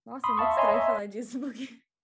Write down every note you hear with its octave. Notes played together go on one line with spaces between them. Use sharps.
B5 C6 D#6
E5 F5 A5 C#6
C#5 D#5 E5 G#5 A#5 C6
E5